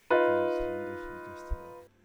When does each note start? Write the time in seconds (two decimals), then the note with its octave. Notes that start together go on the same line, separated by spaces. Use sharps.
0.10 D#4 F4 B4